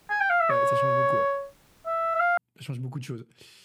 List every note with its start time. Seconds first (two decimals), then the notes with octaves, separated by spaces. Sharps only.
0.10 G#5
0.20 G5
0.30 F5
0.41 E5
0.50 C#5
1.86 E5
2.15 E5
2.21 F5